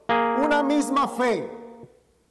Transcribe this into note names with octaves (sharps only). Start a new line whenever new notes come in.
A#3 G#4